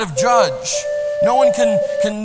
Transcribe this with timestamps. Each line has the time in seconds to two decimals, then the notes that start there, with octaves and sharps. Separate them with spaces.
0.16 C5
0.73 D5
1.81 C#5
1.87 D5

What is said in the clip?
of judge. No one can, can